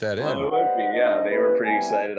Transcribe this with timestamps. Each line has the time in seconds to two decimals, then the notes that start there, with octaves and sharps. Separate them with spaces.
0.19 C#2
0.51 G4 B4 C5 D5 D#5 F#5
0.93 A#1 B2 D4 D#4 C5 D#5
1.29 A#3 C#4 E4 G4 B4
1.65 C2 C3 G3 B3 E4 G#5